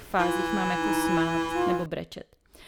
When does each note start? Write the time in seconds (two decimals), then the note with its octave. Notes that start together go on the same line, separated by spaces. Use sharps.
0.19 E3 F4
0.49 E4
0.79 D#4
1.09 E4
1.31 E4
1.54 F4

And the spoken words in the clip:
fázích mám jako smát nebo brečet.